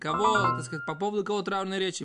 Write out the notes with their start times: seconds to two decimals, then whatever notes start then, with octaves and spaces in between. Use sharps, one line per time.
0.09 D6
0.13 B3 C6 E6
0.24 B5 D6
0.35 B2 D6 F6
0.44 C6 E6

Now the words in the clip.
Кого, так сказать, по поводу кого траурной речи?